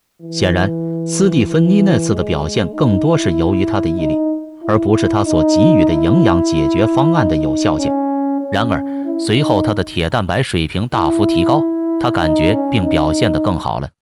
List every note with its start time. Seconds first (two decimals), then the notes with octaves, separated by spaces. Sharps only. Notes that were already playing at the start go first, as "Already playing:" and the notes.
0.21 E3
1.47 E3
2.10 G#3
2.73 D#4
3.05 E4
4.00 D#4
4.63 E4
5.26 D#4
5.90 E4
7.16 D#4
7.79 C#4
8.41 C#4
9.05 E4
9.36 D#4
10.94 E4
12.21 D#4
12.52 C#4
12.83 D#4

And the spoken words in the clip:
显然。斯蒂芬妮那次的表现更多是由于他的毅力，而不是他所给予的营养解决方案的有效性。然而，随后他的铁蛋白水平大幅提高，他感觉并表现得更好了。